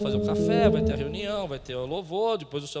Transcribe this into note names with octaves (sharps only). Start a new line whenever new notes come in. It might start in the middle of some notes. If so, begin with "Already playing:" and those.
Already playing: G#3
G2
E3
E2 A3